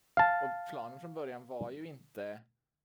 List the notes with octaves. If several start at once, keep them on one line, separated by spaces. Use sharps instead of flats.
F5 A5